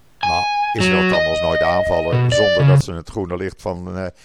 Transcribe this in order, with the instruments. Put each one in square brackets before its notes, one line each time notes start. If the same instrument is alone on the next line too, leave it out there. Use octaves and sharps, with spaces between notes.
[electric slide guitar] G#5
F#3
D#5
B2
D5
C#3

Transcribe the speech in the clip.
nou, Israël kan ons nooit aanvallen zonder dat ze het groene licht van uh,